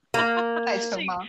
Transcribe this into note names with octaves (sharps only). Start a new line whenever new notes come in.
A#3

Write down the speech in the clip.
代称吗？